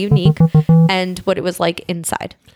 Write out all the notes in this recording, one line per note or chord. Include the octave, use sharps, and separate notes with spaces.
D3
D#3
E3
D#3
E3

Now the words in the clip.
unique, and what it was like inside?